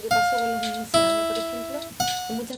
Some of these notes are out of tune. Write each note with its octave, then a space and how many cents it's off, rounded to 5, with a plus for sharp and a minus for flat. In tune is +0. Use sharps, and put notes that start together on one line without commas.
F5 +20
E4 +5
F#5 -25